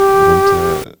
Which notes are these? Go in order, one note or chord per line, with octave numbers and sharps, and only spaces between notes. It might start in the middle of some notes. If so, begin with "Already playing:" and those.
Already playing: G4